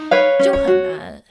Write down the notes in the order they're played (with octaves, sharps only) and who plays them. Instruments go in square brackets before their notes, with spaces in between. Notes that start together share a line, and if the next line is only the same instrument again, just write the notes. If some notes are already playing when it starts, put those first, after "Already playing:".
Already playing: [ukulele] D#4
B4 C#5 F5
C#4
C#5
F#4